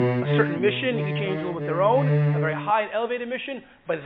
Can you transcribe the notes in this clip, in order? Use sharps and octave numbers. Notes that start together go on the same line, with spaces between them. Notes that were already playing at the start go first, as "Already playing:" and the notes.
Already playing: B2
D3
B2
D3
D#3
D3
D3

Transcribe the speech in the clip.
a certain mission, each angel with their own, a very high and elevated mission, but